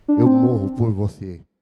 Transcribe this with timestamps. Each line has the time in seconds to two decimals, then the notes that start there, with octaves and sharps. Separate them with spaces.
0.08 D4
0.26 C4